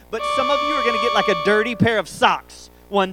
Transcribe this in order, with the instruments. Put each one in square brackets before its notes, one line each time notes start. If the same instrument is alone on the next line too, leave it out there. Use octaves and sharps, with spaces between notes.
[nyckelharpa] D5 C#6